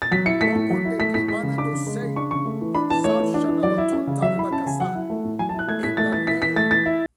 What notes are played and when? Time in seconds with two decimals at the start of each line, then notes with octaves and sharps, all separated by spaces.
0.02 A6
0.11 F#3 B6
0.26 E4 C#7
0.41 A3 B6
0.55 A2
0.70 F#3
0.85 E4
0.99 A3 B6
1.14 A2 B6
1.28 G#3 B6
1.43 C#3
1.58 D4 D6
1.73 C#3
1.87 G#3
2.02 C#3
2.16 D4 C#6
2.31 C#3 C#6
2.45 A3
2.61 E3
2.75 D4 B5
2.90 E3 A5
3.04 A3 C#5
3.19 E3
3.34 D4
3.48 E3
3.63 F#3 D5
3.78 E4
3.92 C#4
4.07 C#3
4.22 F#3 E5
4.36 E4 B5
4.51 C#4 A5
4.66 C#3 G#5
4.80 F#3 F#5
4.95 E4
5.10 A3
5.24 A2
5.39 F#3 G#5
5.49 A5
5.54 E4 F#6
5.68 A3 G#6
5.83 A2 B6
5.97 A3 A6
6.12 E3 A6
6.27 E4 B6
6.42 E3 B6
6.56 A3 A6
6.71 E3 A6
6.86 E4